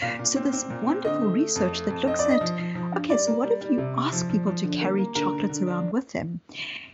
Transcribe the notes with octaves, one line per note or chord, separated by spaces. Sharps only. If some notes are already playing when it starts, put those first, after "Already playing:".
A#2 F5
A#2
C4
C4
A#2
C4
D3 D#5
A3
A3
F2
A3
F2
C4 D#5
D5
G2
D#5
F3
F3
F3
G2
G3 D5
A#3
G3
G3
C3
C3
F3
F3
F3
D3
A#3
A#3
D3 A#4
D3
D3
D4